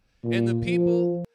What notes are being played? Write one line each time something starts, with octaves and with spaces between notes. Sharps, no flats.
A#2
F3